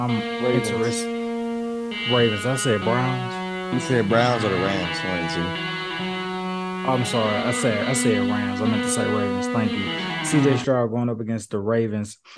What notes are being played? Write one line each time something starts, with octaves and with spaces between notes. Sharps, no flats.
A#3
G#3
F#3
E3
B2
C#3
A#2
B2
C#3
E3
D#3
E3
F#3
E3
F#3
F#3
G#3
A#3
B3
A#3
B3
A#3
A#3
B3
A#3
B3
A#3
G#3
E3
F#3
E3
D#3
C#3
B2